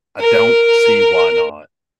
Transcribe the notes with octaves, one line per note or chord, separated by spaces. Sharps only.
A#4